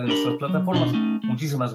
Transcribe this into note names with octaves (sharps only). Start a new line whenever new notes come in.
D4 G4 A#4 B5
F#3
B2 D4 D#4 F4 D#5
A3 C#4 D#4
A3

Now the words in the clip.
de nuestras plataformas. Muchísimas